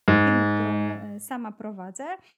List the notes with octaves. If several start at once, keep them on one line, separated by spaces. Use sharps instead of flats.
G#2